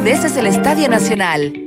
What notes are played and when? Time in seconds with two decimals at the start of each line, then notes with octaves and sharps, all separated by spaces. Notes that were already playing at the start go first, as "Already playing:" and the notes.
Already playing: A#2 G3 C4 D#4
0.14 F5
0.38 D#3 G3 A#3 D4 G5
0.55 F5
0.69 G5
0.85 D#3 G3 A#3 D4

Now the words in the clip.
veces el Estadio Nacional.